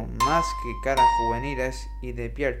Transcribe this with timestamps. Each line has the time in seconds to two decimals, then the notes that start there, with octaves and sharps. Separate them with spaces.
0.20 C6
0.97 A#5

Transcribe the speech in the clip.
más que caras juveniles y de piel